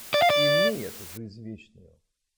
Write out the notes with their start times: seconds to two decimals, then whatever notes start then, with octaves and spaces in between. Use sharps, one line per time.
0.14 D5
0.22 F5
0.30 D5